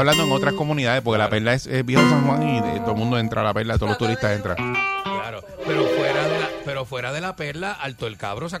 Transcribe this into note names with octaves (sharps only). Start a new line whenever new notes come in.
G3 A#5 C6
F3 B3 C6 F6
A#3
B2
G4
G3
E4 G4 G#4 C5 D5 D#5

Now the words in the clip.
hablando en otras comunidades, porque la perla es, es viejo San Juan y de- todo el mundo entra a la perla, todos los turistas entran. Claro, pero fuera de la pero fuera de la perla, Alto el Cabro se ha